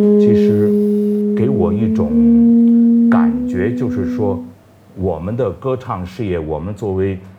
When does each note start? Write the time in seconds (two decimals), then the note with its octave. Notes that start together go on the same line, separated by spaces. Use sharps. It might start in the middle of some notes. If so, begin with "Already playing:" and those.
Already playing: G#3
1.48 G#3
1.79 A3
2.10 A#3
3.32 B3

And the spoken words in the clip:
其实给我一种。感觉就是说，我们的歌唱事业，我们作为